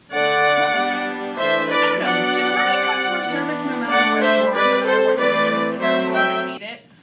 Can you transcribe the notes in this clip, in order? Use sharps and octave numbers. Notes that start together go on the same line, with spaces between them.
D3 A3 D4 D5 F#5
G3 B3 D4
E3 A3 D4 C5 E5
B4 D5
F#3 B3 D4 D5 F#5
G3 C4
E3 B3 D4
D3 A3 D4 D5 F#5
C5 E5
G3 C4 B4 D5
A4 C5
E3 A3 C4 B4 D5
F#3 A3 C4 C5 E5
E5 G5